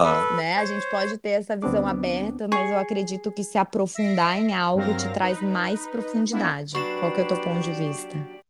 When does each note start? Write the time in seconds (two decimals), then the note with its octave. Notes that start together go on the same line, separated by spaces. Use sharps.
0.04 A4 B4
0.57 C5 C#5
1.62 D2 B3 C4 D4 D6
2.52 G#4 C#6
3.95 E5 A#6 C7 D7
4.74 G2 F#3 C4 A#4 F5 A#6
5.22 D#4 B4
6.31 A#3 B3 D4 E4
6.75 F#3 D4 G4 B4 D5 C#6 C7 E7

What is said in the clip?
né? A gente pode ter essa visão aberta, mas eu acredito que se aprofundar em algo te traz mais profundidade. Qual que é o teu ponto de vista?